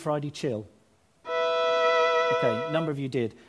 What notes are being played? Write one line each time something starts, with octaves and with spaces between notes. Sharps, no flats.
B4 E5